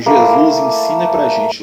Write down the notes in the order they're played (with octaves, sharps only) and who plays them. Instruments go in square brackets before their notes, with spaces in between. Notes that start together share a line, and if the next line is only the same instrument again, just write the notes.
[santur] A3 A#3 E4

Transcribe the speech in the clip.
Jesus ensina para a gente